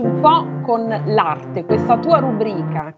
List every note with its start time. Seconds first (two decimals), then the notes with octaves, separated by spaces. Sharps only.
0.03 D3 F3 C4 F4
0.86 D3
1.28 C3
1.69 G2 D3 F3 A#3
2.11 D#3
2.52 D#3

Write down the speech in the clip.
un po' con l'arte, questa tua rubrica